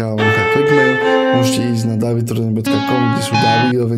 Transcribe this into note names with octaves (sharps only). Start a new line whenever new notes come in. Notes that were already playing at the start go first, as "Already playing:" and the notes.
A4
A4
C4
C#4
D#3 G#5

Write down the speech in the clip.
lomka clickmail, môžete ísť na davidrodin.com, kde sú Davidové